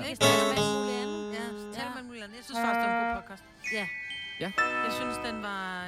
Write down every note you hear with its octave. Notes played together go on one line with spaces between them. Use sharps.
G#3 C#4 A4 C#5 E5
G#3
A#3
B6 C#7 D#7
G7
B2 B3 D#4 E6 A6 E7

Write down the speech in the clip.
Vi Ikke snakker om alt muligt andet. Ja, så taler Ja. man muligt andet. Jeg synes faktisk, det var en god podcast. Ja. Ja. Jeg synes, den var...